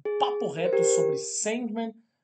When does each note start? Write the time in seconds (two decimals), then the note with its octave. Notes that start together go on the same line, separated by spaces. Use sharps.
0.05 G#4
0.58 A#4
0.65 C5
0.73 G4 A#4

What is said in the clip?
papo reto sobre Sandman,